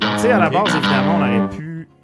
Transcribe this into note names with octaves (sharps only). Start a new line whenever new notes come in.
G#2
B1
G2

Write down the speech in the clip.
Donc, tu sais, à la base, évidemment, on aurait pu